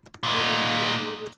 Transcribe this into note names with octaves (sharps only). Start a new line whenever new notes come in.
A#2 D#4